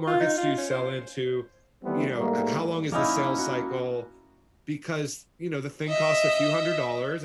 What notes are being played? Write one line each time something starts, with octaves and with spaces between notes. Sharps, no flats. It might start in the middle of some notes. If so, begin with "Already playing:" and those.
F4
D#4
F4
C#4
C5
D#3 E3 G3 A3 B3 C4
G#2 G3 A3 A#3
A#3 C#4 D#4 E4
F#4
D#5 E5